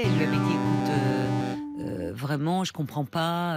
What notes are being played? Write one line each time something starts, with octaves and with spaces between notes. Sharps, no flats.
B2 G3 D4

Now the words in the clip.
Elle lui avait dit, écoute, euh, euh, vraiment, je comprends pas.